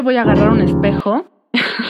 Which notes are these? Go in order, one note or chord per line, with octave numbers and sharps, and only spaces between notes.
F1 D#2 C#3 F3